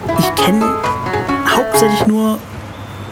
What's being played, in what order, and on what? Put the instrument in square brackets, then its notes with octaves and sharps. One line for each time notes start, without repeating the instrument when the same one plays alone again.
[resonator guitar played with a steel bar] E4
E3
F#4
C#4 G#4
G#3 A4
B2 B4
F#3
G#4
C#4 F#4
A3 F#4
C#3 G#4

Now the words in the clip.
ich kenne hauptsächlich nur,